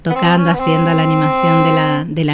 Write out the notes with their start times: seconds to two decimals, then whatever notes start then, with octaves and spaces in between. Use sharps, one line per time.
0.10 B3
0.15 C4
0.37 C#4
0.54 B3
0.60 C4